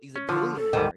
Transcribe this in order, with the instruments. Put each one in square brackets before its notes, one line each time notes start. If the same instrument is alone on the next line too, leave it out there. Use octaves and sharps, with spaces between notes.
[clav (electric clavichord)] C#4
[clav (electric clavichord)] D3 F3 [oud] C#4 [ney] F4
[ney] A4
[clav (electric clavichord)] D2 G#2 G3 [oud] D#3